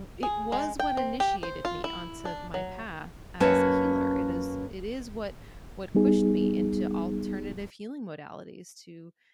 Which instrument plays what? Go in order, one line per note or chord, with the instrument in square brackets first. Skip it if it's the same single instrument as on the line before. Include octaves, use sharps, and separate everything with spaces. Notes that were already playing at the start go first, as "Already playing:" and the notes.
[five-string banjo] G#4
G#3
G5
C4
G4
C5
F4
E4
D4
F#3
[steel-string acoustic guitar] F#2 A#3 C#4 B4 C#5 A5
[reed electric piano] G3 B3 D#4 G#4